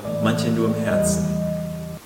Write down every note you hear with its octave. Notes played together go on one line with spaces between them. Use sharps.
A2 E3 A3 D5
E2 C#3 E3 G3 D#5